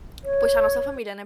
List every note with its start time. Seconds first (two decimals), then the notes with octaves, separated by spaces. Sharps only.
0.25 C#5